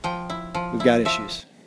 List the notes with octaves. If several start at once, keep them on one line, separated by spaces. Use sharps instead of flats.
F3 G5
E4
F3
E4
F3 E5